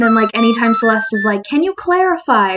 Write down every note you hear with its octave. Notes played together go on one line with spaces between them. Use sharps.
F6
E6
D6
E6
A6
G6
A6